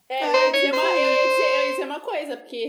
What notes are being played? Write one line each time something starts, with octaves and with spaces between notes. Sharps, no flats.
C5
C#5
C5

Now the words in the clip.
É, eu, É, ia dizer uma, eu, ia dizer, eu ia dizer uma coisa, porque